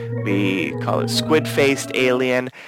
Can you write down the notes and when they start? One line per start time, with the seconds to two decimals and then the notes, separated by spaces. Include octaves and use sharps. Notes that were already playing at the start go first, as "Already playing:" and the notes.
Already playing: A#2 A#4
0.12 B3
0.18 C#5
0.30 B4
0.41 B3 A#4
0.70 A#2 G#4
0.98 A#3 G5
1.13 D#5
1.27 A#2 E5
1.41 E5
1.52 C#4 G5
1.63 E5
1.84 C#4